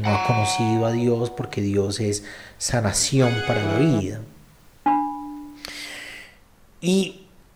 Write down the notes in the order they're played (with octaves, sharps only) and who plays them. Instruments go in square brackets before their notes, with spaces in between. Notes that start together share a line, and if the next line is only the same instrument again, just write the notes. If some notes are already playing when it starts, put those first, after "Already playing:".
[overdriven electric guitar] F#5 A#5
[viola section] G#4 F#5
[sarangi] E3
[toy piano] D4 B5